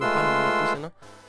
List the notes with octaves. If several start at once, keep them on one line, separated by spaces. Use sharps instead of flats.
G#3 A3 F4 B4 C6 E6